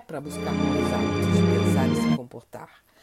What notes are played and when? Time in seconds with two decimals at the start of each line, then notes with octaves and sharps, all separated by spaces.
0.22 F2 D3 G#3 D6
0.93 G2 F3 G#3
1.66 D#2 D#3 A#3 C6